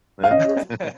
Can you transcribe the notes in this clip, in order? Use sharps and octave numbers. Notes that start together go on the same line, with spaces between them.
F5
C#4 D#5